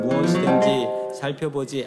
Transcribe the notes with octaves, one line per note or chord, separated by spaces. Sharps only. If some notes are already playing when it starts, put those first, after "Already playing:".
Already playing: B3 E4 G#4 C5 D#5
E3
F3
F#3
G3 G4 C5 D#5 F#5 A5
G#3